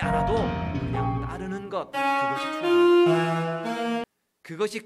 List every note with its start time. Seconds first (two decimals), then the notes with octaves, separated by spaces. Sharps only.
0.02 F#1 F#2 A#3 A#4
0.27 A1
0.40 E2 G2 C3
0.74 A#1 C3 C#4
0.93 G#4 G5 C#6
1.94 C#4
2.35 D#4
2.63 F4
3.06 E3
3.64 A#3